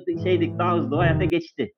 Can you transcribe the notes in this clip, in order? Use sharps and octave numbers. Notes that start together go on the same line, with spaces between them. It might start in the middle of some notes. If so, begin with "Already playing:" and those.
G#2 E3
A2
F1 C3 D#3